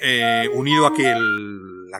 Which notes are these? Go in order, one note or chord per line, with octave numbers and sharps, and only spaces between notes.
F5
G#4
B5
D#4
F5
F6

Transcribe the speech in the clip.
eh, unido a que la